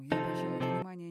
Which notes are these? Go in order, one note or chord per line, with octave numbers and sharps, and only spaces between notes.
C3 F3 C4 D#4 A4
C3 F3 C4 D#4 A4